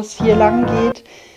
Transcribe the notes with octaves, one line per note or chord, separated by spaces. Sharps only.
F1
F4
A1
C5